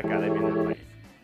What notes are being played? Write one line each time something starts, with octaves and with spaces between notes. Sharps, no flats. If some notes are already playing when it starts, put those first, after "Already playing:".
E3 G#3 E4 G4 A4 C#5